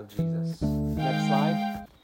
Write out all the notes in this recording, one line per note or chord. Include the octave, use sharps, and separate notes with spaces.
E3
D2 D3 A3
D#3 G#3 F5 G5